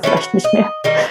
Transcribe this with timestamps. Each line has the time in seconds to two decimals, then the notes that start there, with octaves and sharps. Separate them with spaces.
0.03 E3 C#4 A4 B4
0.17 F#4
0.44 D#5
0.84 D#3 G3 D#4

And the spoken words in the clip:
vielleicht nicht mehr,